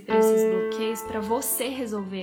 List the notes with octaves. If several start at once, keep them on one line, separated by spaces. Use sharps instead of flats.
A3